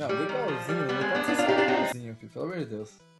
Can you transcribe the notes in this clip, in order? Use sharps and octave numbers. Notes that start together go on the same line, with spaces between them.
G3
D#3
F3
G3
G3 B3
G#3 C4
B3 D4
B3 D4
D4 F4
D#4 G4
D4 F4
C4 D#4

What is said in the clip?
Não, legalzinho, não pode ser só legalzinho, Pi, pelo amor de Deus.